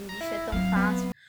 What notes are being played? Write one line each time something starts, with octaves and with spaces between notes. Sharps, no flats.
A#5
E4
F#3 C4 F5
B3